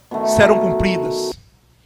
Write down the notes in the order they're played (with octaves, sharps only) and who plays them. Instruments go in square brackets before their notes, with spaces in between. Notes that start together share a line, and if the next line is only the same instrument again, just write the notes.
[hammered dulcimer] B2 D#3 A3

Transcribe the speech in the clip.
serão cumpridas.